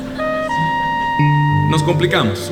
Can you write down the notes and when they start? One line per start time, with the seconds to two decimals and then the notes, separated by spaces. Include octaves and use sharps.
0.19 D#5
0.49 A#5
1.19 D3